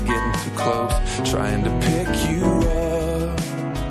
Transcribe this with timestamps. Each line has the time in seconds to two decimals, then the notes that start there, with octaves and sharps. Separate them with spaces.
0.08 A5 B5 C#6 G6 A#6
0.59 D5 D#5 F#5 C6 D#6
1.18 C3
1.63 B2 E3
2.06 D#2 A3 D4 E4 G6
2.41 A#2 E3 G3 C#4 E4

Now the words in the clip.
getting too close, trying to pick you up,